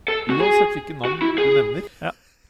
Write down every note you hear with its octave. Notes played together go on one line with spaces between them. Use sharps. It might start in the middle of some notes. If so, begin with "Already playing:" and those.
A4
F#4
G#4
F#4
E4
G#4